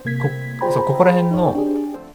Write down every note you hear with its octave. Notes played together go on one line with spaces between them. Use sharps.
C3 A#3 G#6 B6
F4 G#4 C5 G5 A#5 B5
D#4 C#5
D4 G4 G#4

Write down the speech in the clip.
こそうここら辺の